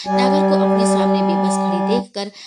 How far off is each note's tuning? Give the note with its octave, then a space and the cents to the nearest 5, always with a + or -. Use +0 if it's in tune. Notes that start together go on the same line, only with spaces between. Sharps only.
G3 -25 D5 +5 G#5 +0